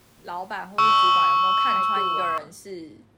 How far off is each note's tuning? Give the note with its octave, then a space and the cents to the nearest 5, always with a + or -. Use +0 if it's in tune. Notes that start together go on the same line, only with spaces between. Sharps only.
C#6 +0 E6 +0